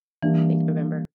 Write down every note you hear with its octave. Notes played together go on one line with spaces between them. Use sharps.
E3 G3 A#3 D4